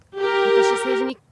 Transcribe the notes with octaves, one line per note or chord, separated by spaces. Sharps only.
G4 A#4